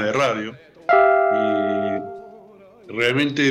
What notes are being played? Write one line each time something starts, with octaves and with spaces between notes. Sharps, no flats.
G4 E5 F5